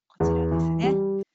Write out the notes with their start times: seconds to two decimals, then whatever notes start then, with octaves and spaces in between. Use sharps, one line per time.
0.20 E2
0.51 E3
0.83 G3